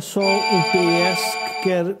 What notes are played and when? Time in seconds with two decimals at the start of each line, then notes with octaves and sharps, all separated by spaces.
0.22 A3 F#5 D7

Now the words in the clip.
só o PS que quer